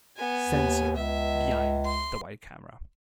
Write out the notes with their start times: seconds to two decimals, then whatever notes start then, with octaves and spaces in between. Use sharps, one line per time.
0.17 B3 G#5
0.48 D#2
0.96 C#2 E5
1.85 C6